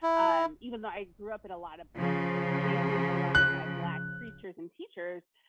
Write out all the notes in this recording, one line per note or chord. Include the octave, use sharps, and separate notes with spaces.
E4
C#3 F3
F#6